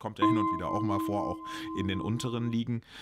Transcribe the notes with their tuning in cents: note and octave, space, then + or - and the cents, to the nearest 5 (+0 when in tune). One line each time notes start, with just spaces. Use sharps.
E4 -45 C6 -15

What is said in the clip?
kommt ja hin und wieder auch mal vor, auch in den unteren Ligen.